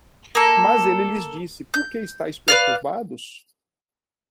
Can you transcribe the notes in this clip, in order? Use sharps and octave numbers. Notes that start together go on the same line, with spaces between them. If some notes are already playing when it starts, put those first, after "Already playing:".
A#3 A4
G6
B4 D5 F5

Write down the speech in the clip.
Mas ele lhes disse: Por que estáis perturbados?